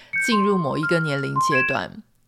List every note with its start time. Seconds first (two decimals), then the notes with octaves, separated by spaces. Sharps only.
0.13 G6 C#7
0.32 C6
0.83 F6
1.36 C6
1.52 G#6 D7 E7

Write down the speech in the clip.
进入某一个年龄阶段